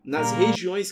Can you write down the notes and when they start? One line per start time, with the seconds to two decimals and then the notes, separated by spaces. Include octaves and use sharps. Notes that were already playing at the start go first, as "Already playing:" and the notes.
0.15 A#2 G3 A#3 A#4